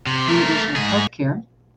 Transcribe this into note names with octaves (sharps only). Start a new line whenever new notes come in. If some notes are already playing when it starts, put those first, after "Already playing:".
C3
A3 A#4
G#2 G#4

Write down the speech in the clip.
universal health care,